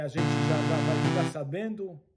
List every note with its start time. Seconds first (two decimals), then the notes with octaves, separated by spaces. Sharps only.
0.17 A#2 D3
1.04 C3 E3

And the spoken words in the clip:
a gente já, já vai ficar sabendo,